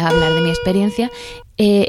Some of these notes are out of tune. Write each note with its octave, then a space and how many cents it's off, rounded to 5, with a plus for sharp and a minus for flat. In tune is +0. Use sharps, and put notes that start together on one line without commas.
B4 -45